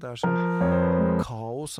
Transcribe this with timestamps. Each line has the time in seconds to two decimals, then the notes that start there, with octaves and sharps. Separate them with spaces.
0.23 F3 A#4
0.61 F2 C#5
0.72 C5
0.82 B4
0.92 C5
0.98 G#3